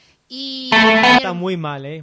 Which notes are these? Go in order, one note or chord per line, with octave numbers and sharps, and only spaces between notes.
A3
B3